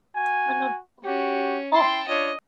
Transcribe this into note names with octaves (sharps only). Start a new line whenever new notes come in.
F#4 G#5
C#4 F#4 G4
E4 G5 A5 C6
D4 F4 C#5 D#5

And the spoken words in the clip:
မနော် oh